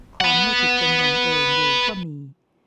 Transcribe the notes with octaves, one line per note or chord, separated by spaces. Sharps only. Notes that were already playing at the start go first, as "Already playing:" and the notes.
B4 F#5